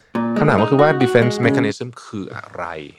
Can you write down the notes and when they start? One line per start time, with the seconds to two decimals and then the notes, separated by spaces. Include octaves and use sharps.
0.15 A#2
0.36 G#3
0.58 D#4
0.79 F#4
1.01 F#4
1.22 G#3
1.43 C#3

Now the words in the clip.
คำถามก็คือว่า defense mechanism คืออะไร